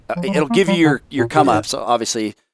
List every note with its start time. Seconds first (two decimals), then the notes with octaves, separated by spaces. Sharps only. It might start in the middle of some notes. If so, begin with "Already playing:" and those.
0.16 F3
0.27 G3
0.34 F3
0.50 A#3
0.68 G3
0.85 D3
1.19 A#2
1.37 C3
1.53 G#2